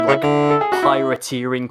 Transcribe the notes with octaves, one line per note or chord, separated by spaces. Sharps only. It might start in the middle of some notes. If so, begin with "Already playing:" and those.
Already playing: E4
C#3
D3
A4
G#4
F#4
E4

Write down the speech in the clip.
like pirateering